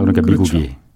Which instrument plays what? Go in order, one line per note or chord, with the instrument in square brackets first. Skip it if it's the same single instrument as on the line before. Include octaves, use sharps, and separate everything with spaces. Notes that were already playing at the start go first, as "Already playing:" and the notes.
Already playing: [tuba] A#3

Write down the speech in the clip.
그러니까 그렇죠. 미국이